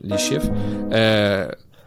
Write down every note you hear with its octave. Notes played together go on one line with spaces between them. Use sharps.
B3 D#4
G#2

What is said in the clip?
les chiffres. Euh,